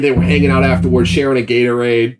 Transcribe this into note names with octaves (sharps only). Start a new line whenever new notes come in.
B1 F#2 E3 F3